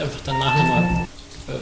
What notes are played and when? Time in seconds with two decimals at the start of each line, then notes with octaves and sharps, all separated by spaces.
0.31 A#5
0.45 A5
0.59 E3
0.77 F3
0.90 B1